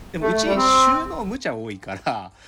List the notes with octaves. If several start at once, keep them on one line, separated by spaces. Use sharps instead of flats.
A3
A3
G3
C4